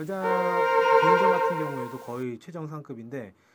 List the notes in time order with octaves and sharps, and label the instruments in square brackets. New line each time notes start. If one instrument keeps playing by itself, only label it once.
[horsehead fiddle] A#4 C5